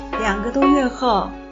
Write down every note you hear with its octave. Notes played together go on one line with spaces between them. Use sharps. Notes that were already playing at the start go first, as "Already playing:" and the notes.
C#3 G#3 C#4
F#4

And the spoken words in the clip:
两个多月后，